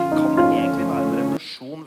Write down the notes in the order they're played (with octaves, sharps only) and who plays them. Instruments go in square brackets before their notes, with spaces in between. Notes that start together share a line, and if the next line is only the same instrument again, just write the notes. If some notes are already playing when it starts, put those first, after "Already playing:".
Already playing: [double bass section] D3 F3 A3 C#4 [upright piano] F4
[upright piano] D#4
F4